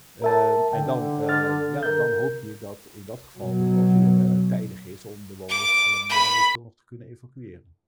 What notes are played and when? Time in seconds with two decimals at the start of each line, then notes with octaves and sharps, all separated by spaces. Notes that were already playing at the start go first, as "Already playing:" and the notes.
0.22 A#4 E5 A5
0.73 D3 G5
1.29 F6 A6
1.83 A#4 G6
3.36 B2 F#3
5.49 D6
6.10 B5